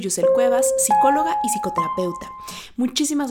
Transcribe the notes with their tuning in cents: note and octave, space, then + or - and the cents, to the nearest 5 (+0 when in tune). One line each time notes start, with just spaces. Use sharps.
C5 +25
G#5 +20
C6 +0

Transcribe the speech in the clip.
Yusel Cuevas, psicóloga y psicoterapeuta. Muchísimas